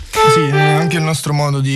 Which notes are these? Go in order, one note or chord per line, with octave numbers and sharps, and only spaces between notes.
A4
G4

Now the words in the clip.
Sì, è anche il nostro modo di...